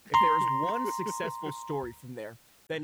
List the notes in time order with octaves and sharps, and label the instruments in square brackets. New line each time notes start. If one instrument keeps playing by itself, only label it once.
[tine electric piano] A#5 C6